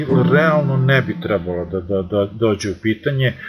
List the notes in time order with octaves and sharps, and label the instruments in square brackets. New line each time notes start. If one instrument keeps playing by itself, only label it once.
[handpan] E3 F3 B3 D4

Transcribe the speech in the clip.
realno ne bi trebala da, da, da dođe u pitanje.